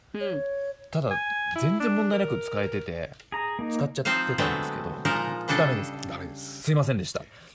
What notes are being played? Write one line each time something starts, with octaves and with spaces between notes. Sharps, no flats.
C#5
G#5
E4
D4
A#4
G#4 A#5
A#3 D#4
F3 C4 D#4 C5 F5
D3 F#3 G#3 A3 B3 C4
A#2 F3 G#3 D#4 A#4
C#3 G3 D4 A4 D#5 A5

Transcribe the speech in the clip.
うん、ただ全然問題なく使えてて使っちゃってたんですけどダメですか？ダメです。すいませんでした。